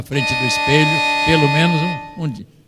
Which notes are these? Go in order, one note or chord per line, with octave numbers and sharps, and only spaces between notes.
D4 D#5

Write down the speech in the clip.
frente do espelho, pelo menos um, um,